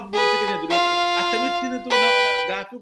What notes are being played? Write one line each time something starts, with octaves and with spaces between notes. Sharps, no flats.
G#4 B4
F4 F5
B4 G5